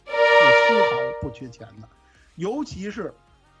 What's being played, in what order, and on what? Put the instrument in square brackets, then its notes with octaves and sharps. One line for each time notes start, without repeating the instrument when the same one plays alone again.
[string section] A#4 D5